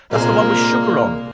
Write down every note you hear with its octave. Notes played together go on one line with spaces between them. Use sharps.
C2 A#2 G#3 A#3 G#4 C5 G#5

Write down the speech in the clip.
That's the one with sugar on.